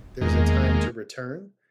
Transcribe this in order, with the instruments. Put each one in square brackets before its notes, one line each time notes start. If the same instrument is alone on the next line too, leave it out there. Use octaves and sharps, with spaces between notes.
[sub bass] E2 [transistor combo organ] D#3 G#3 A#3